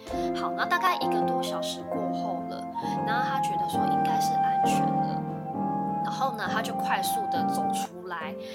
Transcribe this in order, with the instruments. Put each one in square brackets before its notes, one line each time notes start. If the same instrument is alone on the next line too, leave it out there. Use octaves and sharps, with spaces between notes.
[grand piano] F3 C4 F4 C5 [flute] F5
[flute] A#5
G#5
[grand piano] F3 C4 F4 C5 [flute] G5
[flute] D#5
[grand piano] F3 C4 F4 C5 [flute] F5
[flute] A#5
[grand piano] D#3 G3 A#3 C#4 [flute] G#5
[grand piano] D#3 G3 A#3 C#4 [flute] G5
[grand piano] D#3 G3 A#3 C#4
[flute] G5
[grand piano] D#3 G3 A#3 C#4 [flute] G#5
[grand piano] C#3 G3 A#3 [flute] G5
[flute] F5
G5
[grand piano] C#3 G3 A#3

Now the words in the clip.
好，然后大概一个多小时过后了，然后他觉得说应该是安全了，然后呢，他就快速的走出来，